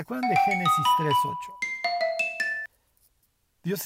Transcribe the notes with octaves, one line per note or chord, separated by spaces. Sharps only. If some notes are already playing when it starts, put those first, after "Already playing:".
F#5
G5
C#7
D#6
B5
B5
C7
F5
E5
E7
A6